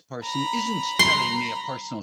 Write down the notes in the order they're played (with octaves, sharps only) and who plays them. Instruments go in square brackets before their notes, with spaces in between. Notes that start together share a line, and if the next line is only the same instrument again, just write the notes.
[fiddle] A#5 B5
[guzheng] C6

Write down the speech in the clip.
person isn't telling me a personal